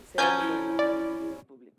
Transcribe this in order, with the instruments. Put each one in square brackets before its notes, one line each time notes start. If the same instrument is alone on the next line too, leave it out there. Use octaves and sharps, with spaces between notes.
[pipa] F3 F#3 C#4 [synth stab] G#5 G6
[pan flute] E4
[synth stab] D5